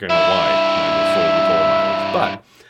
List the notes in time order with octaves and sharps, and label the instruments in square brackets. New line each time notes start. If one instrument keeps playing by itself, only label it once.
[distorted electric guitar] G2 E4 [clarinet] E5